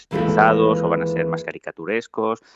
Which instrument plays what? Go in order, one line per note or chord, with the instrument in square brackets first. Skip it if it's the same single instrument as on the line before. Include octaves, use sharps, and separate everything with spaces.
[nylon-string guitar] D#2 E3 G#3 F4 A4 E5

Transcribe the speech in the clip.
estilizados o van a ser más caricaturescos,